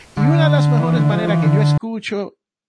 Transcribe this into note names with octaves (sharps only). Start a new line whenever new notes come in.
D3
E3
D3
F3
E3
D3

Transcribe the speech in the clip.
Y una de las mejores maneras que yo escucho